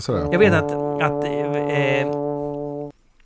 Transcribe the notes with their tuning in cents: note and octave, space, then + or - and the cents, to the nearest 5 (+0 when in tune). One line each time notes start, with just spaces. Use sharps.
D3 -20